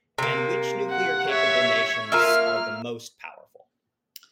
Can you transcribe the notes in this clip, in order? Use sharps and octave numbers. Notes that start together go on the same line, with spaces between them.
C3 A#3
F#5
C#5 E5
A#3 F4 E5 F6